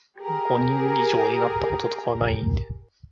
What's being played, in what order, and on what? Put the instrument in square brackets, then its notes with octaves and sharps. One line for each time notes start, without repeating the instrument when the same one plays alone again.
[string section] G4 G#4 A#4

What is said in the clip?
5人以上になったこととかはないんで、